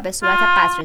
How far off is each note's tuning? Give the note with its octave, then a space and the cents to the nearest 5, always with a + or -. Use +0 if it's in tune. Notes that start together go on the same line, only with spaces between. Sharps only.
F4 +25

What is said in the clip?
به صورت قطر